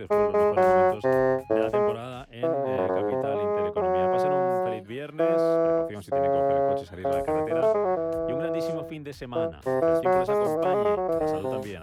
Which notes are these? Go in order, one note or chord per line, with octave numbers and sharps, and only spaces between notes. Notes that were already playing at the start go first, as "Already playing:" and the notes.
G#3
G#3
F#3
C3
A2
G#3
E3
C#3
C3
F#2
F#2
G#2
C3
C#3
G#3
G#3
F#3
E3
C#3
C#3
D#3
E3
A3
G#3
F#3
E3
E3
C3
E3
F#3
G#3
D#3
E3
F#3
G#3
G#3
F#3
E3
D#3
C3